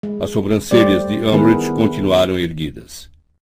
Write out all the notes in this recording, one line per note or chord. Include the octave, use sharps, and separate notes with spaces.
G#3
G3 A3 G4 C5 D5
D#3 B3 E4 G#4 A#4 B4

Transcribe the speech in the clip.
As sobrancelhas de Umbridge continuaram erguidas.